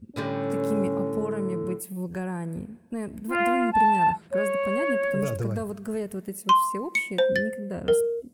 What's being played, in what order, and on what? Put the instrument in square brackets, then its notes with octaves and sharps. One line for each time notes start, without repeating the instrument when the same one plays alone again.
[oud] A2 D3 G3 [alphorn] C#4
[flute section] F4
A5
C#5
[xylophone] C6
C#7
C5
A6
A#4